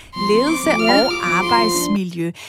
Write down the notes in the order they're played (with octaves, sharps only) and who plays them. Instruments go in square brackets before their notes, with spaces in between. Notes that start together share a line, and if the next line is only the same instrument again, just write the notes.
[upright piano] F3 [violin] C6
[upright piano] C4
[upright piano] C4 [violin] D6
[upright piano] F3
[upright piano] F4 [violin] F6
[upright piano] F4
[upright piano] F4 [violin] D6
[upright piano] F3
[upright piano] F4 [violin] C6
[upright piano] F3
D4